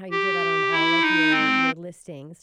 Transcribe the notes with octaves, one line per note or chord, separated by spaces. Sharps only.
G4
E4
D#4
C4